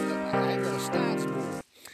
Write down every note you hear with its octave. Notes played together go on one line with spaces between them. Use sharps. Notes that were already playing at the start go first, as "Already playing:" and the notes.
Already playing: G3 C4 D#4 A#4 D#5
C3 G3 C4 G4 A#4
D#3 G3 C4 F4 C5